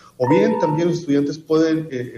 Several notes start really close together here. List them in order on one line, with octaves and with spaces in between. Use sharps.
A5 A#5 B4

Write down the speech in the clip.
o bien también los estudiantes pueden